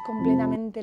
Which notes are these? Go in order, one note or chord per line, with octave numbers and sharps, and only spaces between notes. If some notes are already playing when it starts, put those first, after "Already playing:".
Already playing: A5 B5
F2 C3 F3